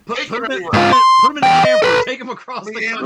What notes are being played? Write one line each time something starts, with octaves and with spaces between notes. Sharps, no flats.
G#2 F4
C6
E2 G5
D#5
A4 B4